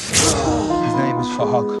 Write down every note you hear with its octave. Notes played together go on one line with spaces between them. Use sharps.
A#4
D#4
F4
B3
B3
G#3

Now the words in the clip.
His name is Fahak.